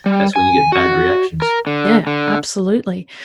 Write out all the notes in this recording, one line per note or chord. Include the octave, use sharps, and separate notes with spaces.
G3
G#5
F#4
A#4
D3
D3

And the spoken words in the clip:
that's when you get bad reactions. Yeah, absolutely.